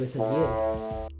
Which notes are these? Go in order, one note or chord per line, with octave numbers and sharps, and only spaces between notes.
A2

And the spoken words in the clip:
veces hiere,